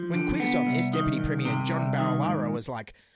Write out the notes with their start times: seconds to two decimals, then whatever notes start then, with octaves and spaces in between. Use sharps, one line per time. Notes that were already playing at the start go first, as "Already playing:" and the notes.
Already playing: F3
0.14 D3
0.40 B3
0.67 C2
0.93 D#3
1.20 C2
1.45 C3
1.72 C2
1.98 D#3
2.24 G#2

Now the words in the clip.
When quizzed on this, Deputy Premier John Barilaro was like,